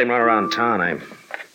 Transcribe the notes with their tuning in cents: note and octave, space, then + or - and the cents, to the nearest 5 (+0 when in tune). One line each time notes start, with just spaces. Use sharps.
E4 -15 D6 +0